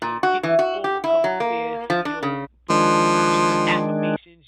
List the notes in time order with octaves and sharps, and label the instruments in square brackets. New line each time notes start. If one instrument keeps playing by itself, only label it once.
[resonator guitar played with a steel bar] A#2
F#4
E3
F#4
G4
E4
F#3
A#3
F3
D4
C#3
[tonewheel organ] D#3 G#3 D4 [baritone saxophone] F3